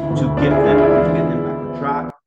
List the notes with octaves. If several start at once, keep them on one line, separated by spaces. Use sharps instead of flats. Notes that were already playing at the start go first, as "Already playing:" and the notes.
Already playing: D2 E4
D2
D2 D4 F4
E4 G#4
G#3 D4 F4
E4
E2